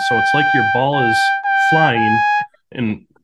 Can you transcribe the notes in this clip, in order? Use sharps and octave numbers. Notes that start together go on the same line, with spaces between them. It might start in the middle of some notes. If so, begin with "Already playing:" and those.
Already playing: G5
G5
G5
G#5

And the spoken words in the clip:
So it's like your ball is flying and